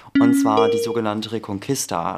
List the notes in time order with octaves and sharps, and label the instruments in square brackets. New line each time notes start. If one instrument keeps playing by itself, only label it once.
[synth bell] C#4
A#4